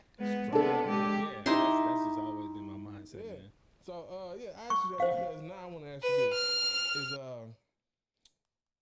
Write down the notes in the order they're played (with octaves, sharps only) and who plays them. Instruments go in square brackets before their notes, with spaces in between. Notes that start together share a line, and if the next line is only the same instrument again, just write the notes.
[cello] G#3 B3
[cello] C3 B3 [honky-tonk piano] D4 A4
[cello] G#3 G4
[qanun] D#4 E4 G4 C6
[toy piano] C#6
C5 F5
[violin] B4
F6